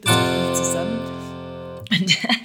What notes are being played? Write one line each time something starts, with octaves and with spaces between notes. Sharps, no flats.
F2 C3 F4 F#5 A5 D6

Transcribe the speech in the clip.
das oft nicht zusammen. Und